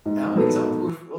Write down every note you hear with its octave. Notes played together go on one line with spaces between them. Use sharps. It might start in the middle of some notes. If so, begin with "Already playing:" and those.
G#2
F#3 B3 D#4 A4